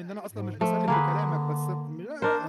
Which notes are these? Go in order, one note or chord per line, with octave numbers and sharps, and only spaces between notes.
G#2
F3 A3
D3 A#3 G#4 B4
D4 A#4 C5